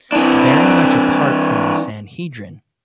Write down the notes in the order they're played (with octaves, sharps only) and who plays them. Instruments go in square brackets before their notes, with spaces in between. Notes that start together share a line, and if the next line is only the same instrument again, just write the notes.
[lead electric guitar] E3 D4 [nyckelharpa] C4 E4